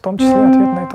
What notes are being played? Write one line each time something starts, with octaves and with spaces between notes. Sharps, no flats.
C4